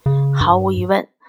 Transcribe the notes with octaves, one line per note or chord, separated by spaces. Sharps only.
C#3
G2